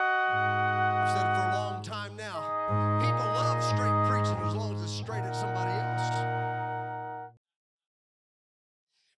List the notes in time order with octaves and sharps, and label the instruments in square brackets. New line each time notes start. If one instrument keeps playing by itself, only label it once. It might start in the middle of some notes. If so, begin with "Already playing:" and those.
Already playing: [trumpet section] F#4 D#5 F#5
[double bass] G#2
[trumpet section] D#4 G#4 D#5
[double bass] G#2
A#2
A#2
G#2
G#2
[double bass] A#2 [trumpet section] D#4 A#4 F#5